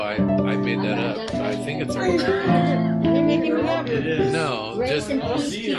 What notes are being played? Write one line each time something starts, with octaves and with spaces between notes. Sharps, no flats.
C3 G3 D4 D5
E5
D5
B2 B3 D4 E5
D5
C5
G4
A2 E3 A3 C4 F4
E4
B2 B3 D4
G4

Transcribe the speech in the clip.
I, I made that up. I think it's right there. Are you making me up? It is. No, just I'll peace see to it.